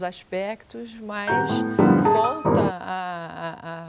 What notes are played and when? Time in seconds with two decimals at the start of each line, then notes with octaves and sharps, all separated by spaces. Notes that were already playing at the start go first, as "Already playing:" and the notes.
1.27 D#1 F#4 A#5 G6
1.49 A2 B3
1.79 F#2 A2 D3 F3 G3 B3
2.05 G#4 A5
2.24 D#6
2.45 G#1 E2 G2 A#2